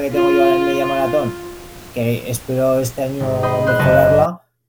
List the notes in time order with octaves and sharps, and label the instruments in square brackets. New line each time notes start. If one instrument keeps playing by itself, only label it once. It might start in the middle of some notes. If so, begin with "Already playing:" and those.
[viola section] F4
[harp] G#1
C5 D#5 B5 D#6
C5 B5 F#6
F#1 B4 D#5 A5 C#6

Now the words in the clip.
que tengo yo ahora en media maratón, que espero este año mejorarla,